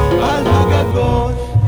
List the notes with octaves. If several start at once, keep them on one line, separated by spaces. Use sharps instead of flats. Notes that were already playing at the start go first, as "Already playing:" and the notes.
Already playing: G#3 B3
F3
G#3 B3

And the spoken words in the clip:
על הגגות.